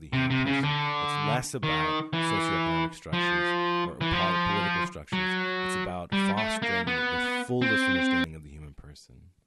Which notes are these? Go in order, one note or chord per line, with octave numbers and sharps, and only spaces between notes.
C3
C3
C#3
D3
D#3
E3
F3
E3
F3
F#3
G3
A3
A#3
B3
C4